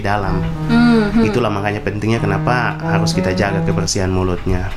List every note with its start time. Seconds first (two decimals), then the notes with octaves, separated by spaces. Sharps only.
0.20 E3
0.52 D#3
1.18 D3
2.16 D#3
2.81 E3
3.13 F#3
3.46 E3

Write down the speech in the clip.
dalam. Mhm. Itulah makanya pentingnya kenapa harus kita jaga kebersihan mulutnya.